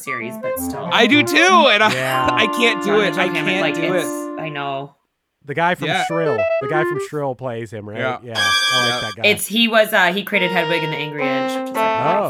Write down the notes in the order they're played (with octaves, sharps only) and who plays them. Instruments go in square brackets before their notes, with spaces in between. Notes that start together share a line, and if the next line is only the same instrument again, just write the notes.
[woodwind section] D6
A3
C5
F2
C#3
F3
G#3
A#2
F4
C#5
A3
D#5
[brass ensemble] D4 [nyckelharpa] F4 [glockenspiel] C6 F7
[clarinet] F#5
D5
A4
E5
E5
G#4
F4
G4
[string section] D6 G6 G#6
[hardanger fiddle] A#4
C4
A3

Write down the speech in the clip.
series, but still, I do too, and I, Yeah. I can't do John it. I Hammond, can't like, do it. I know. the guy from yeah. Shrill. The guy from Shrill plays him, right? Yeah. Yeah. I like Yeah. that guy. It's he was uh he created Hedwig and the Angry Inch, which is like Oh.